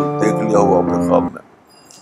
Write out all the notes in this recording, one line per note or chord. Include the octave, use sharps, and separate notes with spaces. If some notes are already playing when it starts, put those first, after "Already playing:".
Already playing: D3 D6
F3
F2
F2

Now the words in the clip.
دیکھ لیا ہو آپ نے خواب میں